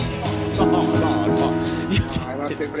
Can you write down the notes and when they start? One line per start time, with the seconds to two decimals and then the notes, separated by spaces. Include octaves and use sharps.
0.24 G#2
0.58 E3 G#3 B3 D#4
0.93 G#2
1.27 E3 G#3 B3 D#4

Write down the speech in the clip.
No, no, no. Io, Dai, prego.